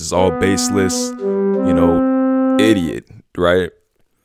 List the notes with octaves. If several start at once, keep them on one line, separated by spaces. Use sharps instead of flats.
B3
G3
C4